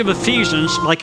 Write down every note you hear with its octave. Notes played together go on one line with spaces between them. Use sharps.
C2 A#2 F3 C4 D#4
F6
C6